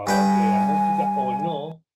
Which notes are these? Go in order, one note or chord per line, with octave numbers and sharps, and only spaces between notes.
G2 B4 G5 G#5